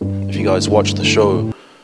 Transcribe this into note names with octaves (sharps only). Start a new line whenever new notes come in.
G2
D3 A3 E4
G2
D3 A3 E4
A2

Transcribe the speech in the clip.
if you guys watched the show